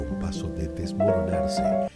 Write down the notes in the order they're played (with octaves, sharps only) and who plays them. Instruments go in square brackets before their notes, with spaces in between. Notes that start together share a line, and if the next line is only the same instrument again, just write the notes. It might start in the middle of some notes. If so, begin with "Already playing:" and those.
Already playing: [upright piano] G2 C5
G3
E3
E3
G3
E5
G3 A#4 C#5
G3 C#5 F5
G3 F5
E5
C#5 F5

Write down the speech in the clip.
un paso de desmoronarse